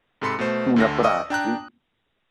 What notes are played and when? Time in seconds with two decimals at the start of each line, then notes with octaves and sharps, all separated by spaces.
0.21 G#2 C3 A4 B5 C6 C#7
0.39 B2 A3 C5
0.76 D2 D3 A#6
1.03 D5 D#5 C#6 D#6 E6
1.30 D4 G5 A#5 F#6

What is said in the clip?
una prassi,